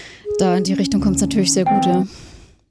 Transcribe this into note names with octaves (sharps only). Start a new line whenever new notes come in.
G#4
C#4
D2
D#3
E3 B3 C4 G5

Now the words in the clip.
Da in die Richtung kommt es natürlich sehr gut, ja.